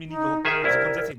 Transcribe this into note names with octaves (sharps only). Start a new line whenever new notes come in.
D#4
D#3 G#4 A#4 E5
C2 E4